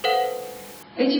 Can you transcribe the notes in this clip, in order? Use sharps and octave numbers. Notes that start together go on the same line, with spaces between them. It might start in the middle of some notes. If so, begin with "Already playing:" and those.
A4 B4 C5 F5 F#5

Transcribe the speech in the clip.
Эти